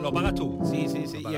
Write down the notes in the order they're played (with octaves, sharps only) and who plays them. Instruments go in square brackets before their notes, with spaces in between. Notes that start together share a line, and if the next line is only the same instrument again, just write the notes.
[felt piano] C#3 F3
C#3 E3 G3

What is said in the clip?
¿Lo pagas tú? Sí, sí, sí.